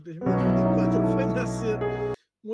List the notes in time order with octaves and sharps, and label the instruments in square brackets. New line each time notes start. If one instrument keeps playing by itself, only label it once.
[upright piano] B3
[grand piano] B1 B2 F#3 [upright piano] C#4
[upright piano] E4
D#4
E4
A4
G#4